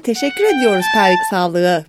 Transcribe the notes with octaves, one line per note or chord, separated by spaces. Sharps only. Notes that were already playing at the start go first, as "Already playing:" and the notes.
F#5
G5
A5